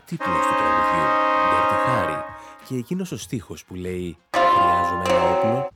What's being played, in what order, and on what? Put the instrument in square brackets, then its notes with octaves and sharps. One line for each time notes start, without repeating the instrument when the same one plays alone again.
[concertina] C#4 D#4 C5 C#5 D#5
[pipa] G3 C4 F4
F#3 C4